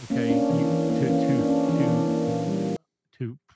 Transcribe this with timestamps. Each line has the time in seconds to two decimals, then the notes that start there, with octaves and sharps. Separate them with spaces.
0.10 A#3 C#4
0.30 C#4 D4
0.50 E3
0.70 E3
0.90 A#3
1.09 E3 C#4
1.30 A#3
1.39 D4
1.49 C#4
1.68 E3 D4
1.88 E3
2.08 A#3
2.28 A#2
2.48 G3